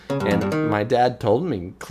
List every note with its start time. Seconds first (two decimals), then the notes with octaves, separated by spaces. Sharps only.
0.10 C#3
0.20 G2
0.31 F2
0.41 G2
0.52 D#3